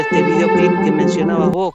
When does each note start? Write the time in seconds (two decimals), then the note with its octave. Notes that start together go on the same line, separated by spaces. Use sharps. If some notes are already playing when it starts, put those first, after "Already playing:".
Already playing: A4
0.11 F3
0.34 G3
0.55 F3
0.78 G3
0.99 F3
1.21 G3
1.37 F3